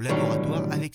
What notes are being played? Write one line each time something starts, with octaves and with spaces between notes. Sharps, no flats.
B1 A2 D3 D#3 F#3 G3